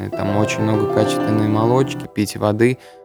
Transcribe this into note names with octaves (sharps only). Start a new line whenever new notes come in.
E3 E5
C3 C5
C5
C3
A4
E3 G4
F4
E3 C4
D4
F2 D4
D2
C3
E3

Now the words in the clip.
И там очень много качественной молочки, пить воды,